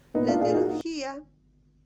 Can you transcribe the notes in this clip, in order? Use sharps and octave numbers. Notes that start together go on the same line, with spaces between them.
A#2 B3 D#4
D4 F4
A#2 F4 G#4
D#4 F#4